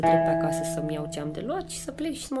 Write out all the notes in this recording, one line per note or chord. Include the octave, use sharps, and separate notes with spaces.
E3